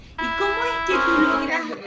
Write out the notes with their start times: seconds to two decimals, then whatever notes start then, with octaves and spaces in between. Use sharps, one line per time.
0.19 E4
0.92 C#4 G#4 A#4 C5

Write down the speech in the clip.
¿Y cómo es que tú logras...